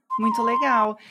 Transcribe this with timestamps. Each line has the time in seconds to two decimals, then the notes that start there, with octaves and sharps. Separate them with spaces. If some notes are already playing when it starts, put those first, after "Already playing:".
0.10 C6
0.21 C6
0.32 A#5
0.44 C6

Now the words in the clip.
muito legal.